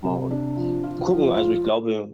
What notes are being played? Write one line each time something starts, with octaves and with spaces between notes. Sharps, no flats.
C3
D4
F3
F4
F3
F4